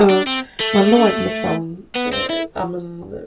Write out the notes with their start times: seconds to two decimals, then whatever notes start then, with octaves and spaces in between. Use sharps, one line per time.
0.10 D4
0.27 C4
0.60 A3
1.96 B3
2.13 C4
2.29 E4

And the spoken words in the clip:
Så man låg liksom, ja men